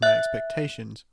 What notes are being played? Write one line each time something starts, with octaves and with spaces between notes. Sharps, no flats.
E5 F#6